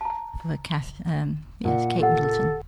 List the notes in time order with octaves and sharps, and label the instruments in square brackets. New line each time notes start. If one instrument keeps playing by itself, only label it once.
[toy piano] A5 A#5
[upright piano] A#2 [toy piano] D5 [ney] F#5
[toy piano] G4 F#5 [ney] A4